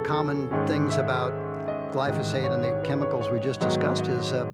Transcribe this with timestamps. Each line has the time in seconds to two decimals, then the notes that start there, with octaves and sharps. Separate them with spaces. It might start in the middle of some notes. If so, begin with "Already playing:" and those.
Already playing: F#1 E2 B2 C#4 G#4 A4
0.12 A4
0.51 G#2 D#3 G#3 C#4
0.90 E5
1.68 D#5
2.06 A1 G#2 D#3
2.44 C#5
2.63 C#5
2.83 B4
3.02 C#5
3.21 C#5
3.61 G#2 D#3 F#3 B3 D#4
3.98 D#5